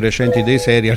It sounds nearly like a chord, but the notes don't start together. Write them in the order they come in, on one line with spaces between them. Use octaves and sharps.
B4 D5 E5 G#5